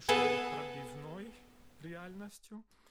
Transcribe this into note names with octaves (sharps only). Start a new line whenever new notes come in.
B3 G#4 A4 B4 A5